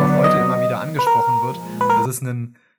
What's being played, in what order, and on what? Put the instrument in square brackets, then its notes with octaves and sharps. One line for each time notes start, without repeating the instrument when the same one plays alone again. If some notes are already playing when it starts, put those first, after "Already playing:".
Already playing: [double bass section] D3 F#3 B3 [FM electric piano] D5
[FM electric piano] D#5
B4
A#4
[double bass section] A#2 F3 G#3
[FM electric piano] B4
A#4